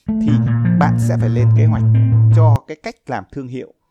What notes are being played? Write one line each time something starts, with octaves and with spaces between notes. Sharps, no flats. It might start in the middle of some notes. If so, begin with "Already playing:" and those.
A3
A#2
A#2
F3
A#2
A#2
A#2
A2
A3
A2
C4
A2
A2